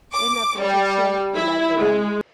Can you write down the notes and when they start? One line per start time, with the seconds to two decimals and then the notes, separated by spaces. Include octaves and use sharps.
0.13 D6
0.60 G3
1.35 E4
1.76 G#3